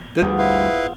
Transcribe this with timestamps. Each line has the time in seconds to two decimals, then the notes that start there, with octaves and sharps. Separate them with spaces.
0.22 D2 G3 B3 F4 G#4
0.39 E4 B4 C5 F5